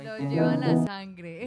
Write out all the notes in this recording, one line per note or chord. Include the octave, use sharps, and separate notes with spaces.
C#3
E3 B3 D#4
C#3
E3 B3 D#4